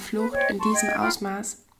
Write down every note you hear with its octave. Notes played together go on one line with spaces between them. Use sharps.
B4
C5 C#5 D#5 G5
A5 C6 C#6
D#5 G5 G#6
F4 G5 B5 F6